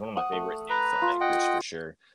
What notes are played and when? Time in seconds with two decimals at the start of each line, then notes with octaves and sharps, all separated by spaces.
0.17 F#5 C#6 D#6
0.32 A3
0.70 B4 A#5
1.02 F4
1.21 D#5 F#5 G5